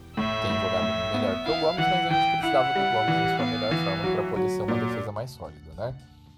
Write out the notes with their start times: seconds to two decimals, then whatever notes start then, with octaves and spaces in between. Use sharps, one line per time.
0.17 A2 E5
0.50 A2
0.82 A2
1.14 B3
1.46 E4 F5
1.78 E3 F#5
2.10 E3 G5
2.43 E4 F#5
2.75 G3
3.08 E3
3.40 B3 F5
3.71 E3
4.04 F#3
4.36 F#3
4.68 A#2